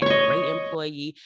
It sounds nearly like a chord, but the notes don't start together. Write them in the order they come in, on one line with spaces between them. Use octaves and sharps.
C#5 C#6 D#5